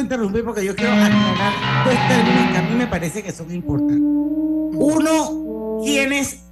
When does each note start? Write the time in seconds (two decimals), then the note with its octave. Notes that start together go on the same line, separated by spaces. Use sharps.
0.78 G#3
1.12 B2 C6
1.36 G#4 B5
1.62 C2
1.91 F#3 G#4
2.25 E2 B2
3.64 D4
4.21 D#4
5.47 A3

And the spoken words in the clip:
a interrumpir porque yo quiero aclarar dos términos que a mí me parece que son importantes. Uno, ¿quiénes